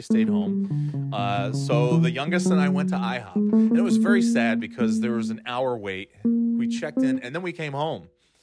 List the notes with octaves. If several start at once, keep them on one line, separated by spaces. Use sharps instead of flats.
A3
G#3
G3
D3
C#3
B2
C3
C#3
D3
E3
F#3
F#3
G#3
A3
A#3
A3
A#3
A3
A#3
C4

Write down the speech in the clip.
stayed home. Uh, so the youngest and I went to IHOP, and it was very sad because there was an hour wait. We checked in, and then we came home